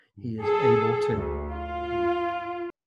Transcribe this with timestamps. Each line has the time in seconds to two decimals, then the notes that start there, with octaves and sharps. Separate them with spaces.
0.40 G#4 A4
1.11 D2
1.51 F4